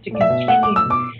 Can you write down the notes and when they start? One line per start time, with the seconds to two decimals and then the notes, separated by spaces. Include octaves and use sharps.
0.11 A3 D5
0.21 E5
0.29 B2
0.48 A3 F#5
0.63 A3 D6
0.76 E6
0.85 B2 D6